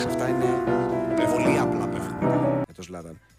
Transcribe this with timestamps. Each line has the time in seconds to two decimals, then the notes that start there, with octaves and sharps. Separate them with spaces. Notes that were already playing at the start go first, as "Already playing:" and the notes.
Already playing: C#2 B2
0.08 E4
0.28 F4
0.42 F#4
0.48 F4
0.67 C2 B2 F4
0.92 E4
1.10 E4
1.18 D#4
1.38 D#4
1.45 C2 A#2 F3 D4
2.22 C2 C3 E3 D#4
2.33 D4
2.43 C#4